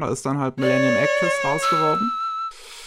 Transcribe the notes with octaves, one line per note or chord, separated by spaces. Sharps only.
C#5 D5
E6